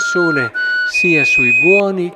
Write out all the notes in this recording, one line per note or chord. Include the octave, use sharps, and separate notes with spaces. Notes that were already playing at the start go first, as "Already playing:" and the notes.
Already playing: F6
F#6
D#7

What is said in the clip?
sole sia sui buoni